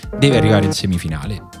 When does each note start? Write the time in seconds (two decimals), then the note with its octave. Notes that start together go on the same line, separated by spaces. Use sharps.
0.13 G#3
0.31 D#3
0.48 D#3